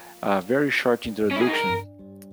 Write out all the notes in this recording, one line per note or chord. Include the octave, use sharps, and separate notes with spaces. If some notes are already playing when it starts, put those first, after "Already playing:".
C#4
E4
G#4
D#4
A#4